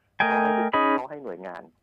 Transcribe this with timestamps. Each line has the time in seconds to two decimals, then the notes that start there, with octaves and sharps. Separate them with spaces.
0.20 A3 A#4 D#5 G5 G#5
0.73 C#4 D#4 G#4 D#5 B5